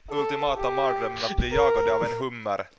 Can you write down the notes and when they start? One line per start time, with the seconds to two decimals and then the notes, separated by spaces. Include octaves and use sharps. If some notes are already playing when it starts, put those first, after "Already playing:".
0.10 A4
0.58 G4
1.52 A#4